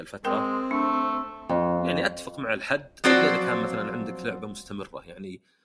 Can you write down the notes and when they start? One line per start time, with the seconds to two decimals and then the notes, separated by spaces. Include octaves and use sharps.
0.25 G#3 C4 A#4 G5
0.71 A3 D4
1.49 F2
3.04 F3 F#3 C4 F#4 C5 D5